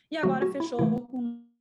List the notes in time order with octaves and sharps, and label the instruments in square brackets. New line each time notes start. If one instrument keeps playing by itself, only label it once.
[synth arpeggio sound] D3 F#3 A3 F#4
F#4
E4
C3 E3 A3 E4